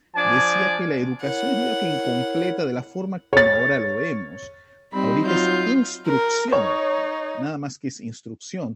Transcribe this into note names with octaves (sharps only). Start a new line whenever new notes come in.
F3 D4 D5 G#5
E4 A#4 C#5 F#5
C#5 A6
G3 C4 D#4 B5
F#3 F4 G6
A#4
D#4 C#5